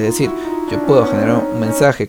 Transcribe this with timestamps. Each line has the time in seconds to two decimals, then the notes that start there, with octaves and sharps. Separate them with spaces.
0.01 D#4 F4
0.23 E4 F#4
0.45 D#4 F4
0.67 D4 E4
0.84 C#4 D#4
1.00 B3 C#4
1.16 C4 D4
1.33 C#4 D#4
1.66 C#4 D#4